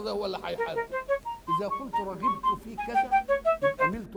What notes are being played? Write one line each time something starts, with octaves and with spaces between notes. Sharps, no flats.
A#4
A#4
C5
C#5
A#5
C6
C#6
A#5
C6
C#6
C6
G#5
G5
G5
C#5
E5
C#5
C5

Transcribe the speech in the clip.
ده هو اللي هيحدد. إذا قلت رغبت في كذا يبقى ملت